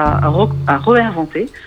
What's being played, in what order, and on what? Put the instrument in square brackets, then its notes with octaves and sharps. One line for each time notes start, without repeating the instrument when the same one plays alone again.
[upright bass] F2 C#3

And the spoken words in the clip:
à, à réinventer